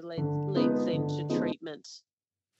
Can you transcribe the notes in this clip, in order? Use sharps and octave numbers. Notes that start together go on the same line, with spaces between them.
D3
F3 G#3 B3 D#4
D3
F3 G#3 B3 D#4